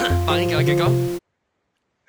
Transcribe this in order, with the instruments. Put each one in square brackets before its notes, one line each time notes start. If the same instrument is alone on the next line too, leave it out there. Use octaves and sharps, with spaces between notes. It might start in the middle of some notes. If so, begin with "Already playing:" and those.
Already playing: [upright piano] F4
[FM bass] F2
[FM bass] G2 [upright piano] F3
[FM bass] A#2
C3
[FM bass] D3 [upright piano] F3
[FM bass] C3